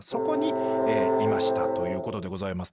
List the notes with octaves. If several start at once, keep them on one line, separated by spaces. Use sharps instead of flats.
A2 C3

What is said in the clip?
そこに、えー、いました。ということでございます。